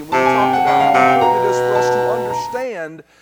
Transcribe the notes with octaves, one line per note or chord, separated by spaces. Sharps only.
C3 A5
G#5
G5
F#5
C#3 F#5
F5
C3 F#5
G5
B2 A#5
A5
A#5